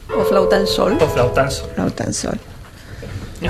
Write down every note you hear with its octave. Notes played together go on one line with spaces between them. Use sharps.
A4 A#4 C5 C#5 F5
G#4 B4 E5 G#5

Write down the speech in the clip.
O flauta en sol. O flauta en sol. Flauta en sol.